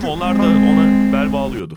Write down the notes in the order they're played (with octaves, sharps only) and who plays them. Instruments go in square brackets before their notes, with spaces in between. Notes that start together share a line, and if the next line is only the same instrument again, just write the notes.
[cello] G#3 C4